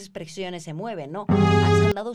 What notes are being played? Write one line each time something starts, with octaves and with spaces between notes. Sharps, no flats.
E2 G2 G#4